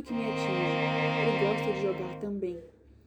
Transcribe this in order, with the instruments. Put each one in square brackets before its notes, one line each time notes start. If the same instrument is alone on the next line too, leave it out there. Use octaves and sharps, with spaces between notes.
[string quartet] D#3 A#3 C4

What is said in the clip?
que me atinge. Ele gosta de jogar também.